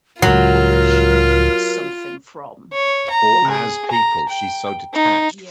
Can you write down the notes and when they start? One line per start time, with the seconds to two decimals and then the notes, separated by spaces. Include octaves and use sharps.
0.22 C#2 A2 F#3 F4 A#4
2.73 C#5
3.10 A#5
3.51 G#4
3.91 A#5
4.28 G5
4.93 D#4